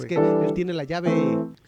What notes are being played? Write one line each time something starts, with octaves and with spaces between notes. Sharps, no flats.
E3 G3 D4 A4
E3 A3 C4